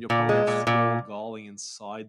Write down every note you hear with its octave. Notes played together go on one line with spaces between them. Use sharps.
A#2
G#3
A#2
A#2